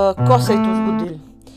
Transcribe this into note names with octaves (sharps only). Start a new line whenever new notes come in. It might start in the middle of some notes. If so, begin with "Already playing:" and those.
B2
A3